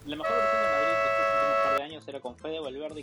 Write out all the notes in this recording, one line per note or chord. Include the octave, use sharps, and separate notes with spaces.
C#5 E5